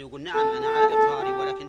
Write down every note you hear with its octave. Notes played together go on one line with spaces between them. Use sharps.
A4
A4
A4
G4